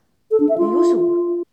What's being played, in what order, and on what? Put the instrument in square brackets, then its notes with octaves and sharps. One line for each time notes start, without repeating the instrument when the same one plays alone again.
[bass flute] A4
D4
E5
F4